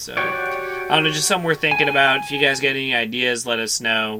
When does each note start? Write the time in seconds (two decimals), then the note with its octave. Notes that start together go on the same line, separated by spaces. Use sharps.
0.17 F#4 G4 C#5 D5
1.71 G#5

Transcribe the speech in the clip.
So I don't know, just something we're thinking about. If you guys get any ideas, let us know.